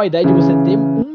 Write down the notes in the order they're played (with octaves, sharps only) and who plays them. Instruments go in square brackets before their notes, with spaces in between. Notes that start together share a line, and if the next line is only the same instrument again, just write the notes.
[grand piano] C#3 E3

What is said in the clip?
a ideia de você ter um